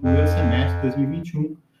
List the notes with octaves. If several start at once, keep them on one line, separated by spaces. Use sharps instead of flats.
F2